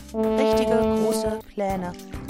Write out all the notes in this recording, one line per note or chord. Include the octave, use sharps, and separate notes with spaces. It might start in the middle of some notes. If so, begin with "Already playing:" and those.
A3
A3